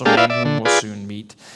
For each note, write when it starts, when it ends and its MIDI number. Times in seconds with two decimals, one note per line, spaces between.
0.05 0.15 56
0.05 0.15 58
0.05 0.15 62
0.05 0.15 67
0.05 0.15 69
0.05 0.15 77
0.17 0.25 64
0.17 0.25 65
0.17 0.25 71
0.17 0.25 74
0.17 0.25 76
0.17 0.25 77
0.30 0.43 74
0.30 0.43 76
0.45 0.58 50
0.65 0.79 65
0.65 0.79 68
0.65 0.79 71
0.65 0.79 74